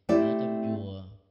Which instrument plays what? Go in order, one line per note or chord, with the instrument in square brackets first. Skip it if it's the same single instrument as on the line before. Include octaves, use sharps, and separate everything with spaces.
[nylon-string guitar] A3 C4 E4 G4 D5